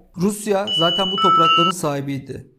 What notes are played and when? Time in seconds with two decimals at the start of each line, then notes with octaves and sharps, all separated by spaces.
0.67 F#7
1.18 E6
1.45 F7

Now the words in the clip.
Rusya zaten bu toprakların sahibiydi.